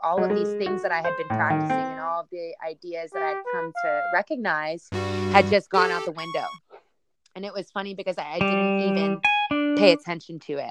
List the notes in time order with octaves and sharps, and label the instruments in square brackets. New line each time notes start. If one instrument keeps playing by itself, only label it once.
[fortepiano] F#3
G#3
F#4
C5
A2
D#3
C4
[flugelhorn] G4
B4
F5
[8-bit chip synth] G2 G3 F#4
G4 A4
C#6
[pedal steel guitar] G3
G#5
D4